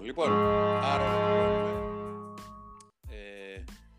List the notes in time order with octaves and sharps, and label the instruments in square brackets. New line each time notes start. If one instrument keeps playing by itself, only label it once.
[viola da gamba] G#2 F3 G#3 [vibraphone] C#6 D#6